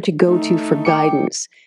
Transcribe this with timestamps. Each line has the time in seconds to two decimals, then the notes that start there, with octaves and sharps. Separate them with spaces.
0.24 A3 D#4
0.85 G5 D6 C#7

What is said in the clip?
to go to for guidance.